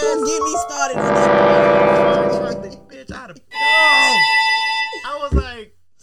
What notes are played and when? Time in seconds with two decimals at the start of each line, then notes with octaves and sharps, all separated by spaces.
0.02 A4
0.23 E6
0.41 C#6
0.54 F5
0.95 G#1 C#2 E3 G3
3.55 A5 B5